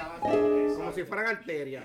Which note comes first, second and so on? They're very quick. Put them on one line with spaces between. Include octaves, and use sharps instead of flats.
G#5 D#5 D4 E5 G#4